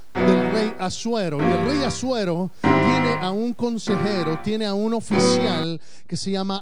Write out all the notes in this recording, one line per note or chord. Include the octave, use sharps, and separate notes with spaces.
C2 B2 F#3 B3 E4
G2 E3 G3 A#3
G#2 D#3 G3 C4 E4
A#1 A#2 G3
A2 F#3 B3